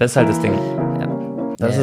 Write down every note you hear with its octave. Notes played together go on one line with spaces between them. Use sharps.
E3 A#3 E4 A#4
C#3 F#3 C#4 E4 A#4
C#3 E3 B3 E4 A#4
G3 A#3 C#4
A#3 C#4 E4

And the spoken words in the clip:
Das ist halt das Ding. ja. Das Ja.